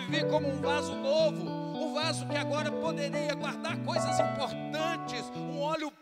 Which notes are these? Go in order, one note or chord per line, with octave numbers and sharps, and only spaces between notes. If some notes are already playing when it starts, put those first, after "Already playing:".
Already playing: F#3 B5
D3
D5
B4
F#2
E4 B4
A3
E3
D4
B3
B2
D4 D5
A3
B4
E3
D4 D5
A3
B2
F#4 E5
F#5
A3 E5
D3
F#4
B3
E3